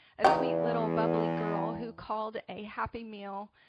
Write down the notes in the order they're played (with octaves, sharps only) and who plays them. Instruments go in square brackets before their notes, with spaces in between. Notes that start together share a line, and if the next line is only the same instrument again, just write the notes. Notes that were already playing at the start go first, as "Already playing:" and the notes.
[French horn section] E2 [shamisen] C#3 D#4 G5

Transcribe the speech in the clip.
a sweet little bubbly girl who called a happy meal